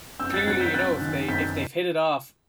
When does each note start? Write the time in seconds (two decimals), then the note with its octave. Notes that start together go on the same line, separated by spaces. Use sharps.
0.20 F#2 E6 G6
0.34 F#6 A6
0.47 F#3 F#6 A6
0.60 G6 B6
0.74 F#2 F#6 A6
1.01 D#3
1.28 F#2 G6 B6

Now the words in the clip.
clearly you know if they if they've hit it off